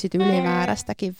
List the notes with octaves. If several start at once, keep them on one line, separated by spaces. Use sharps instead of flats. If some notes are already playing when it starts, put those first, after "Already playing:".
F#4
C4
B3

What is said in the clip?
sitten ylimääräistäkin